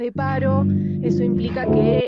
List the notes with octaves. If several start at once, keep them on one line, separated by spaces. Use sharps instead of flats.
G1
G2 F3
G1
G2 F3
E1
D2 D3 A3 E4